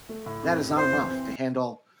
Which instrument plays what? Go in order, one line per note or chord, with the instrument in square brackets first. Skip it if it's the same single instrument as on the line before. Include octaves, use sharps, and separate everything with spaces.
[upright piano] A3
A2
F2
C3
[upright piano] E4 [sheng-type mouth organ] C5
[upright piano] E3
C4